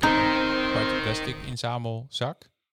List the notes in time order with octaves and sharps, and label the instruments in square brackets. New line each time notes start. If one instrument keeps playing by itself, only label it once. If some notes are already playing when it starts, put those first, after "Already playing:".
[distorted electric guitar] D#3 [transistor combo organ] C4 [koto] D#4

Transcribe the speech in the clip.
heb een aparte plastic inzamelzak,